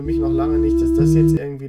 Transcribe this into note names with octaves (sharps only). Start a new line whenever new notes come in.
C2 E4
C2
D#3